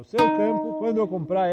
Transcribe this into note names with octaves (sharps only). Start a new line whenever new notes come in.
D#4